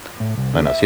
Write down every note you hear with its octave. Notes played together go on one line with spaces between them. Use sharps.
A2
C2
D3
E5